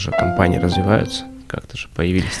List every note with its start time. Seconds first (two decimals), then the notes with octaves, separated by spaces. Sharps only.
0.12 E5
0.18 F3 F5
0.36 E2
0.54 C#3
0.71 E2 G5
0.90 C4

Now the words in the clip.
же компании развиваются как-то же появились